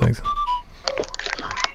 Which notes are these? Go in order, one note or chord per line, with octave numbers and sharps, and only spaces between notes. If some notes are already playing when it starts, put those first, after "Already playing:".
D6
D6
B5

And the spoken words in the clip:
Liksom.